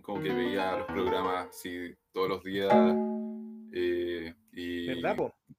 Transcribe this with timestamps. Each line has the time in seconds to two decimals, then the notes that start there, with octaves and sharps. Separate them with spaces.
0.15 D#3
0.29 B3
0.45 D4
0.59 G#5
0.73 C5
0.88 E2
1.07 A4
1.24 A#4
2.70 A3 F#4 D#5 G#5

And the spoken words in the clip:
como que veía los programas así todos los días. eh, y, ¿verdad, po?